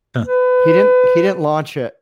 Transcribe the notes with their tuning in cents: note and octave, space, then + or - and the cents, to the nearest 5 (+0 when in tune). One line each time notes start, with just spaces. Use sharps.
B4 +30